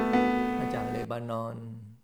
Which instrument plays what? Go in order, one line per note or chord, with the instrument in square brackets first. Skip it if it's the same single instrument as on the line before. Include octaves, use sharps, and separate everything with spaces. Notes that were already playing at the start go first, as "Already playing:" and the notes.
Already playing: [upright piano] A3 B3
B3